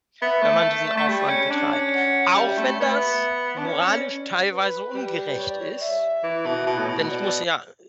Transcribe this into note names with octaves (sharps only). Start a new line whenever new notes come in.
B3 E5
A3
A3
G3
C#4
D4
C#4
F#5
G3 E5
A3
B3 E5
D4
C#4 D5
C#4
B4
G3
B4
C#5
D5
C#5
D5
E5
E3
B2
B2
A2
B2
D5
D5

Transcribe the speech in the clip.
wenn man diesen Aufwand betreibt. Auch wenn das moralisch teilweise ungerecht ist, denn ich muss ja,